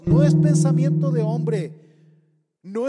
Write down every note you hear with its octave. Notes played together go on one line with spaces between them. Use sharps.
D#3 F3